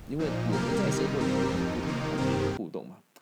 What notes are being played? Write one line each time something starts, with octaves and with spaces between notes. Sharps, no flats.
A#2 F3 D#4
C3 G3 A#3 G4 A#4
C3 D#3 G3 D#4
G2 G3 C4 G4 A#4
F2 F3 D#4
C3 D#3 A#3 D#4
G2 D#3 C4 G4 A#4